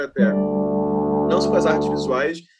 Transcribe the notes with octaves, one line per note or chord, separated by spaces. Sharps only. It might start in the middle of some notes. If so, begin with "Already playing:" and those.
D2 G3 D5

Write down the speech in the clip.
até. Não só com as artes visuais,